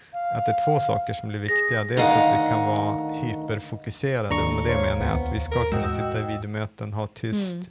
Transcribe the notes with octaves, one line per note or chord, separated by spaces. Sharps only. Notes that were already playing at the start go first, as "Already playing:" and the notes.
F5
G#4 A#6
D2 D#3 D#5 F5 F#5
D#2 D4 A4 A#5 C#6
C5 C#5 F5
C#2 B3
A#4
E2 A2 G#3 F#4 D#5 G5 E6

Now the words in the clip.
att det är två saker som blir viktiga. Dels att vi kan vara hyperfokuserade och med det menar jag att vi ska kunna sitta i videomöten, ha tyst, Mm.